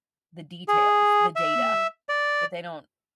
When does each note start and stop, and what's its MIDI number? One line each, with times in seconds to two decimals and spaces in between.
0.68 1.26 68
1.36 1.87 76
2.09 2.46 74